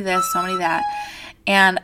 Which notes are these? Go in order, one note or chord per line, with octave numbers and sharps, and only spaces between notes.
E6
G#5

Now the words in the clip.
this, so many that. And